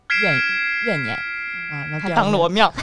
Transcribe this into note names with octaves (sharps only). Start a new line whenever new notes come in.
F6 G#6 B6 C7 D7 E7